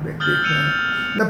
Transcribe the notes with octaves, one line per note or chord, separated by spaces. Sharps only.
D#6 F6 G6 A6 F#7 G7
E6 F#6 G6 C#7 D#7 F7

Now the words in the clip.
देखते हैं, न